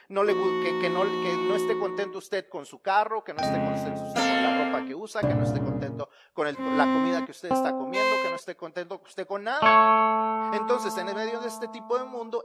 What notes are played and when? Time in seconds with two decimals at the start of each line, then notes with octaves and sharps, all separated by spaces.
0.24 F3 A#3 D#4 F#4
3.39 F2 C#3 G#3 D#5 G5
4.16 A#3 C4 A4 F5
5.23 C2 F#2 A#2 C#3 D4
6.58 C4
7.51 C4
7.94 C5
9.62 A3 C#5